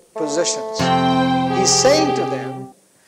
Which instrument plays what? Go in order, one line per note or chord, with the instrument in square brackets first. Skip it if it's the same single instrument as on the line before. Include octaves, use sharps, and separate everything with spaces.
[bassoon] A3
[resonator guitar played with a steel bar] F2 C4 [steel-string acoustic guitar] C3 [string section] C5 G5
[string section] G4 [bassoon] G#4